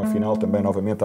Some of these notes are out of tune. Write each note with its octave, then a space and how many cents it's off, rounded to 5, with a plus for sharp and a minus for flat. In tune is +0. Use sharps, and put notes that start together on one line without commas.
A3 -20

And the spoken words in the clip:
a final também, novamente,